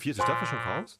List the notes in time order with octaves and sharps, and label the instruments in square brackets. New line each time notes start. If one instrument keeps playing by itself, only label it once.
[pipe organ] A#2 [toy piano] C5 G#5 C6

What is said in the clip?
Vierte Staffel schon raus?